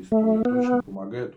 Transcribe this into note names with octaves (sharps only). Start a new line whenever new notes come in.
A3
B3